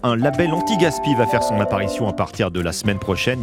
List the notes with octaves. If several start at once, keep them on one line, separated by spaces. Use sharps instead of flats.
D4 E5 G5
D4
F#5 A5
G4
G4 E5 G5
G4
F#5 A5
G4
B3 F#5 A5
D5 F#5
B3
C5 E5
B3 B4 D5
B3 C5 E5
D4
B3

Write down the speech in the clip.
Un label anti-gaspi va faire son apparition à partir de la semaine prochaine.